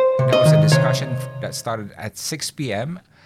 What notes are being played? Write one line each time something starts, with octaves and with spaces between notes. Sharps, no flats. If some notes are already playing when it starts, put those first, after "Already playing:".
Already playing: C5
C3
D#5
D#3
C3 C#5